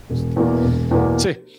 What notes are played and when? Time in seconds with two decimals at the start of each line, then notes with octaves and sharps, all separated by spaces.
0.10 E1
0.36 E2 B2 A#3
0.64 E1
0.91 E2 B2 A#3